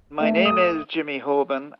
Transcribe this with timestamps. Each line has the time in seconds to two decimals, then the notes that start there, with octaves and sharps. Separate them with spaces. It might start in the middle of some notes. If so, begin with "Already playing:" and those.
0.20 A3
0.45 D#6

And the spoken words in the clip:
My name is Jimmy Hoban.